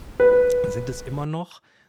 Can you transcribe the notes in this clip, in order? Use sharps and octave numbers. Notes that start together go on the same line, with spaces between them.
B4